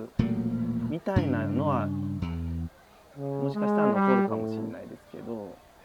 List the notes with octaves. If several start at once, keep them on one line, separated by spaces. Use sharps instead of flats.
E1 A#2 A3 A#3
G2 C#3 D4
E2
C#3
G#3
G3
A2